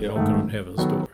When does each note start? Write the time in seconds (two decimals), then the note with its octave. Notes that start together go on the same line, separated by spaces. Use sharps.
0.16 G#2 D#3 A3
0.78 D#3 F#3 B3 F#4 A4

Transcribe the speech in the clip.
Ja. Knockin' on Heaven's Door.